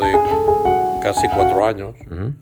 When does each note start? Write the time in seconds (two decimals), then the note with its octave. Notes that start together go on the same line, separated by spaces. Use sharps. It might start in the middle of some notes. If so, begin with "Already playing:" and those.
0.02 A5
0.13 G#4 G#5
0.31 A4 A5
0.48 G#4 G#5
0.65 F#4 F#5
1.17 G#5
1.25 F#5
1.32 F5
1.40 F#4 F#5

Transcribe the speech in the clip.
de casi cuatro años.